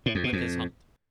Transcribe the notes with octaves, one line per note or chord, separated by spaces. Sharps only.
A2
F2
B2
F2